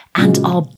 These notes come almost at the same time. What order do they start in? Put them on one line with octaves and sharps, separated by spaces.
A#2 C#3 G#3 F#3